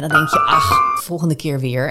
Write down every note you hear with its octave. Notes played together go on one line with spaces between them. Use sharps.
F#6
D#6 F6
D6 E6
C#6 D#6
C6 D6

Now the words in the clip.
Dan denk je, ach, volgende keer weer.